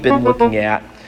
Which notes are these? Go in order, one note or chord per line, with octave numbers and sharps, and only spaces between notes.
C#4
B3
A#3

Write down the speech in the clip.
been looking at